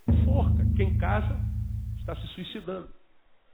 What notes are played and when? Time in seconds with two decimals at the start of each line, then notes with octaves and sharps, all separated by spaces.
0.08 A1 D#2 G#2 A#3